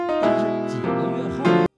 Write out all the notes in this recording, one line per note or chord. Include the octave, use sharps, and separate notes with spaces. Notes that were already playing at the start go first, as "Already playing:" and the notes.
Already playing: F4
D#4
B2 G#3 E4
C3 F3 A#3
D3 F3 F#3 A3 F4